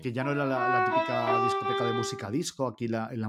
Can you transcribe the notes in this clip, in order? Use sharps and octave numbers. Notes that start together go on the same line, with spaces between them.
E4
F#4
E4
G4
G4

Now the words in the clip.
que ya no era la, la típica discoteca de música disco, aquí la, en la